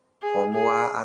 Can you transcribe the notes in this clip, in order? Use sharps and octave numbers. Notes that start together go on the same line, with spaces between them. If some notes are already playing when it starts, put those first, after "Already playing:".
G#4
G#4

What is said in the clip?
como a, a